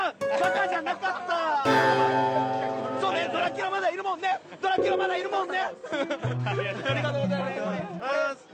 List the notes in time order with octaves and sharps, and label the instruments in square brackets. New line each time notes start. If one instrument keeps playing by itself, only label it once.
[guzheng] C#5
F#5
[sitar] A2 C3 A4
[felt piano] F#4 A#4 C5 C#5
[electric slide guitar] E4
B2
G4
D5
B2
F#3
F3